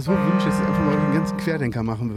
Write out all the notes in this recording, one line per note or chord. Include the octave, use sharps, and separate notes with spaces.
D#3 F3 G3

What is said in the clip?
so wünschen, dass sie einfach mal den ganzen Querdenker machen